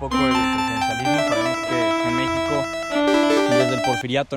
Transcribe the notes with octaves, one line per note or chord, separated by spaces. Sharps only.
C4 C6
C6
A5
A5
G5
D4 G5
E5
E4 D5
E5
E4
D4
G4
E4
A4
G4
D5
E5
G5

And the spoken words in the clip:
poco el presidencialismo, sabemos que en México desde el porfiriato